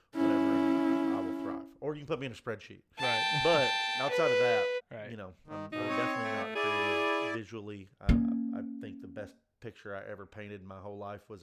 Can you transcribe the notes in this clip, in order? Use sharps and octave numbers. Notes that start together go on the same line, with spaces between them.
C#4 E4
G5 A5
B4
D#3
G#2 B2 D#4
C4 C#5
A3
E4 G#4 D5
A#3 C#4